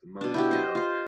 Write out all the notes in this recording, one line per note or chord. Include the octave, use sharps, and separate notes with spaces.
B2 D4
E4 F#4 G4
C5 D#5
F4 C5